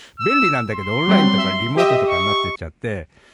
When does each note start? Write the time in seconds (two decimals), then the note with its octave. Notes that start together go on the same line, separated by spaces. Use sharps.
0.20 E6
0.73 C6
1.08 F#3 G3 C4
1.38 E5
1.77 G4 D#5 E5
2.09 C#6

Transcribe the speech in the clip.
便利なんだけど、オンラインとかリモートとかになってっちゃって、